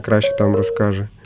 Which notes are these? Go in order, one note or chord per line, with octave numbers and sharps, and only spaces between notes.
C#5
A#4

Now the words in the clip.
краще там розкаже.